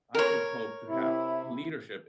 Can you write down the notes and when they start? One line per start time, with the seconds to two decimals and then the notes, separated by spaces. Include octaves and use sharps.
0.15 A#4 C#5
0.88 C3 E4